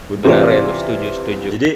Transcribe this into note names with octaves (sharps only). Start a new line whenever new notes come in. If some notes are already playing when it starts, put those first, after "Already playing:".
C3 E3 D4 F4